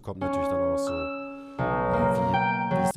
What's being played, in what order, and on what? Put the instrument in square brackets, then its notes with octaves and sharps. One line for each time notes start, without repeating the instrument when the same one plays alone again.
[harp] C#4
E6
B1
A#3
G5
F#3